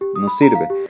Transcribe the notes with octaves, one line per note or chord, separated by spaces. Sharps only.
G4
D#6
B5
A#5
F5
G4